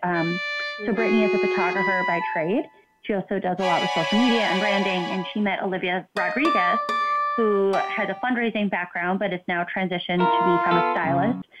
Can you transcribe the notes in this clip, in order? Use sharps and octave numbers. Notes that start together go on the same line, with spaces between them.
D5
F#4 G#4
B5
A5
C#5 D5 F#5 G#5 B5
D#5
D5
D5
G4
E4 F4 A#4
B3 A4
F#2 C#3